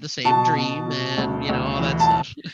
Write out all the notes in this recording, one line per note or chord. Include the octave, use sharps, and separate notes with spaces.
B2 A5
B2
B2
D2
D2
E3
A5